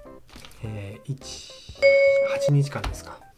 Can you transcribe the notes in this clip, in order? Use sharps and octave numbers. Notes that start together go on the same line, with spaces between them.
C#5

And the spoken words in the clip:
えー、18日間ですか。